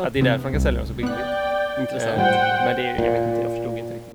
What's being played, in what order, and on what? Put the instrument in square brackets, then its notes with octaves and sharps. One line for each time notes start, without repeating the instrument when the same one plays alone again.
[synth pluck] C3 B3 C4
C2
[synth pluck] B3 F#6 [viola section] D5 G5
[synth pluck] A2 G3 F4 [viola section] C5 F#5 G5
[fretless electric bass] A#2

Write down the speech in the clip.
Att det är därför de kan sälja dem så billigt. Intressant. Eh, men det är, jag vet inte, jag förstod inte riktigt